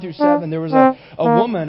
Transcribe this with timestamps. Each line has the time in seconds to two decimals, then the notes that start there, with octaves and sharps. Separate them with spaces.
0.20 D4
0.72 C4
1.25 A#3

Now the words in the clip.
through 7, there was a, a woman,